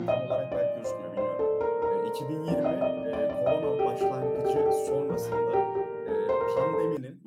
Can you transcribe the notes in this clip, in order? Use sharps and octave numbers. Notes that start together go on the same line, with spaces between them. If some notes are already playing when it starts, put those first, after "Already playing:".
Already playing: A#2 F3
D#5
D#5
D5
C5
C5
A4
A#4
A#4
C3 F3 D5
D#5
D#5
D5
D5
D5
D#5
A4
G4
G4
A4
A4
G4
A4
G4
A4
A#2 F3 A#4
A#4
G4
G4
A4
C5
A#4
C5
A4